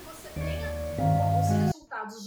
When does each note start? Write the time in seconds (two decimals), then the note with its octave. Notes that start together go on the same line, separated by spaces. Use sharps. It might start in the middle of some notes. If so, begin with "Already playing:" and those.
0.36 D#2 C#5 D5
0.98 G2 D#3 C4 F5 B6
1.47 G#3 C#4 F#4